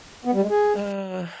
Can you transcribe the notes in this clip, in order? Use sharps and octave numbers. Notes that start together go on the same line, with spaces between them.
B3
G3
G#3
G#4